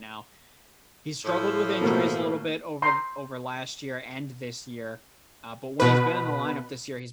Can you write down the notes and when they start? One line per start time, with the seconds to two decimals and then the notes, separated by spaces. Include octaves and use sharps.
1.25 A2 F3
1.81 B2 A3 A#3
2.82 A#5 C6
5.80 B2 B4